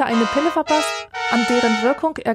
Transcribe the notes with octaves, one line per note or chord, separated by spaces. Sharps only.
D4 F#4 C5 D#5 F5 B5
G#4 A#4 E5
A4 A#4 F#5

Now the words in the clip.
er eine Pille verpasst, an deren Wirkung er